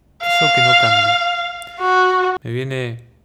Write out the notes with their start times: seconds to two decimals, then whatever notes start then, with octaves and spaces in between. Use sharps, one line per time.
0.23 F5
1.80 F#4